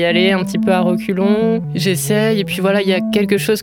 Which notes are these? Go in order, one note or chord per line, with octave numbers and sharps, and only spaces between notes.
A3
G3
A3
A3
A3
F3
D3
C#3
C#3
D3
E3
F3
G3
A3
G3
D3